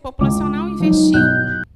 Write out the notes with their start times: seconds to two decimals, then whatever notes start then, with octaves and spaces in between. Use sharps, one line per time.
0.21 C#2 D6
0.80 F3 F#3 D#4
1.14 B1 F#6 G6